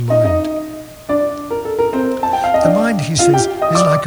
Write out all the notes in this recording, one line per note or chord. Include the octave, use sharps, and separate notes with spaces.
D#4 D#5
D#4 D#5
D4 D5
A#4
A4
A#4
C4 C5
A5
G5
F5
D#5
D4 D5
F4 F5
G4 G5
D#5 D#6
D5 D6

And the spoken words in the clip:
mind. The mind, he says, is like